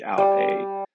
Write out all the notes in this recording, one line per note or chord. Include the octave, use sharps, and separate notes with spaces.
G3